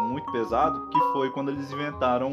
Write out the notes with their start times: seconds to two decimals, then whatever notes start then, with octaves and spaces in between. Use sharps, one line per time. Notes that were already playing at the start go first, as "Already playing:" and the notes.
Already playing: B4 A#5
0.27 C#4 C#6
0.64 C#4 D#6
0.95 B5
1.00 B4 C#6
1.36 C#4
1.72 G#4